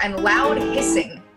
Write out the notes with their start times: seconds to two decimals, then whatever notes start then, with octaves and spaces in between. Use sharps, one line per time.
0.17 E4
0.26 F#4
0.36 G4
0.44 F#2 E3 A3 F#4 A4
0.61 E4 G4
0.78 E4 G4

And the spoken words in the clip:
and loud hissing